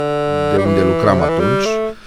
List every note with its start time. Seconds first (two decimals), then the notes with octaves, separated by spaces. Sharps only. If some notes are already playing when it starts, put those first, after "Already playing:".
Already playing: D3
0.57 G3
0.65 E3
1.08 C3
1.19 D3
1.29 E3
1.40 G3
1.66 A3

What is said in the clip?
de unde lucram atunci,